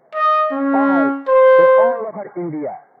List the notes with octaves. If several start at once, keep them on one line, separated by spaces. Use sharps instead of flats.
D#5
C#4
C5